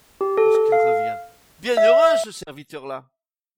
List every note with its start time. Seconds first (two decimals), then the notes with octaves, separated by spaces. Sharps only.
0.21 G4
0.37 A4
0.55 A4
0.72 F5
1.77 E5